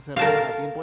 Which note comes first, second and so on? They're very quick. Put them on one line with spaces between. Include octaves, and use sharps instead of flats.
F5 A5 A#4